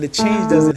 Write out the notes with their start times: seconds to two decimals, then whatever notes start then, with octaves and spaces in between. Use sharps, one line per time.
0.18 A3
0.50 D#3